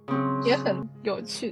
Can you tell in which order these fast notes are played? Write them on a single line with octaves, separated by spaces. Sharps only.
C#3 C4 F#3